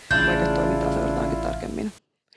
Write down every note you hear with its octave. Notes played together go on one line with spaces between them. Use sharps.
A1 C#3 D4 E4 F4 G6